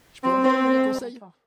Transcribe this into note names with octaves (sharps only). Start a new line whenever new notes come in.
C4
C4